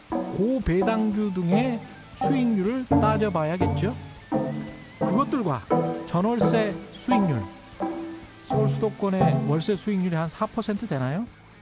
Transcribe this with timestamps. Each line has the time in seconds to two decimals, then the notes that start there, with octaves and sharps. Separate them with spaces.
0.12 F#3 B3 E4
0.82 F#3 B3 E4
1.52 D#3 G3 C4
2.21 D#3 G3 C4
2.91 F#2 D3 G3 A#3 D4
3.61 F#2 D3 G3 A#3 D4
4.32 D3 F3 A3 C4 D#4
5.01 D3 F3 A3 C4 D#4
5.71 E3 G3 B3 E4 A4
6.41 E3 G3 B3 E4 A4
7.11 G3 C4 E4
7.80 G3 C4 E4
8.50 C#3 E3 A3 C4
9.20 C#3 E3 A3 C4